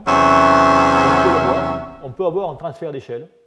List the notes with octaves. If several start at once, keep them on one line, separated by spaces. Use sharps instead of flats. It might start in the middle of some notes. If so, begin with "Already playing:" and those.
E2 C3 F#3 C#4 E5